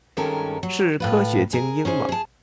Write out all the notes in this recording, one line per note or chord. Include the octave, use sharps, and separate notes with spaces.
G2 D#3 G#3 C#4 A4 A#4
F#3
A2 F4 B4
G#4 A#4
C#4 D#4 G#4 C5
G#4 A5